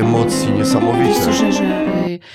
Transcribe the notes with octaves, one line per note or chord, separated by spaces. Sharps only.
G#2 D#3 G3 F4
B3
C4
B3
C4
D4
F4
G4
G#4
B3
C4
D4
D4
D#4
B2 G3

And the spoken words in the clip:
emocji, Wiesz niesamowite. co, że, że y,